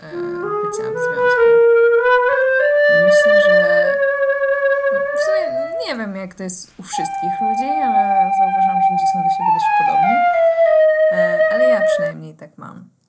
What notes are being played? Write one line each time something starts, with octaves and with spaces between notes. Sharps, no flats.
F4
G#4
A4
B4
B4
A#4
B4
C#5
C5
D5
C#5
D5
D#5
E5
E5
G#5
G5
A#5
A5
G#5
G#5
G5
F5
E5
D#5
D5